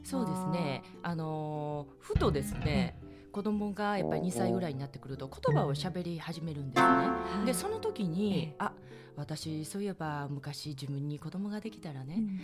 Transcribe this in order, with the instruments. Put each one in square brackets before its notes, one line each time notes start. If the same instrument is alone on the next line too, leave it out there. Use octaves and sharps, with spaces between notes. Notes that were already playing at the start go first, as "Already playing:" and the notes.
[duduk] F#3
[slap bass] E1 C#2 D3 E3
G#3
D1 A#2
B1 E2 C3 E3
[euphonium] D#2
A#2
[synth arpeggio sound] D3 D#3 A4 A#6
[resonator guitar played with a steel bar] F#3 A3 C4 F4